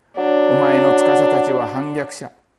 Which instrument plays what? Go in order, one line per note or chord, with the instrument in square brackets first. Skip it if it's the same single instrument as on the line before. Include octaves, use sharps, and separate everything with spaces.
[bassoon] F#3 [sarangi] D4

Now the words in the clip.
お前の司たちは反逆者。